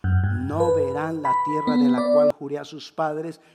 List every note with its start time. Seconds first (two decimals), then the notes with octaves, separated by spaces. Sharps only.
0.04 F#2
0.24 G2
0.60 B4
1.25 B5
1.67 B3
1.98 D5